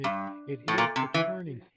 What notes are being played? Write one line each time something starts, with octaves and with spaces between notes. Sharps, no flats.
G2
A2
A#2
C3
E3